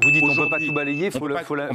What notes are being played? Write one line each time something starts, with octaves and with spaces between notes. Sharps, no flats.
E7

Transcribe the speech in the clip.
vous dites on ne peut pas tout balayer, il faut, le, pas- faut la- on